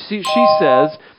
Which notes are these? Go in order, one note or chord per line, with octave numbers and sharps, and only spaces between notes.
D#5 G5 C6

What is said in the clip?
She, says,